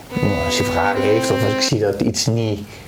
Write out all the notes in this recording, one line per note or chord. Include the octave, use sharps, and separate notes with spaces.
B3
C4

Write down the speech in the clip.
Nou, als hij vragen heeft of als ik zie dat iets niet